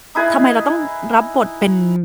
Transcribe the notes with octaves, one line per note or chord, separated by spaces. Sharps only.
D#4 E4 G#4 B4